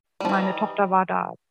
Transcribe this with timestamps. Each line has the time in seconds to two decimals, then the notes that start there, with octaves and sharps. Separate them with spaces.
0.20 G3
0.25 F3
0.29 E3
0.33 D#4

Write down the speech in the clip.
meine Tochter war da